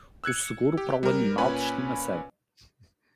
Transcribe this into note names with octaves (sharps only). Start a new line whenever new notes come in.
E6 F#6 G#6 C#7
G4
G3 A#4
A#2 C#4 B4 G#5 B5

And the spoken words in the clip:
o seguro para o animal de estimação,